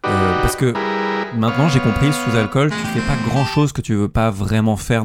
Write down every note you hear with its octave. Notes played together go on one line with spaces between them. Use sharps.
D#4 F#4 G4 B4 D5
G3 E4 G#4 A#4 B4
B3 C#5 F5
E2 G#3 A3
G4
C4
G4 A5